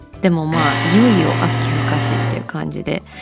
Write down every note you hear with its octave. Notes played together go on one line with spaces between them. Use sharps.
A#2 C#4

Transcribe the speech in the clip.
でもまあいよいよ秋深しっていう感じで